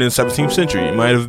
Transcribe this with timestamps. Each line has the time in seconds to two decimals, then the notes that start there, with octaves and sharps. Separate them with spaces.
0.19 B2 B4
0.38 F#3 A#3 C#4 G4 B4
0.57 D3 B4
0.77 A#3 C#4 F#4 A#4
0.95 E3